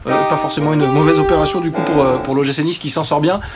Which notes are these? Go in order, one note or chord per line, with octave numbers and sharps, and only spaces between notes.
D#4 G4
A#2 A#4
G4
A#2 D3 E3 F3 C4 C#4